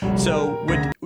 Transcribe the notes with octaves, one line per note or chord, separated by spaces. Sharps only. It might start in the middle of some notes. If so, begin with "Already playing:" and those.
F1 A#1 F#3 G3
A#4 G5
D2 C#3 A#5 G#6 A#6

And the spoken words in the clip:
so would